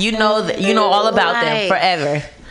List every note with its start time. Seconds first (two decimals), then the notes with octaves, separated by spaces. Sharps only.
0.14 A3 E5
0.64 G4 D5
0.80 C#5
0.97 B4
1.13 A4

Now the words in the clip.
You know that you know all about them forever,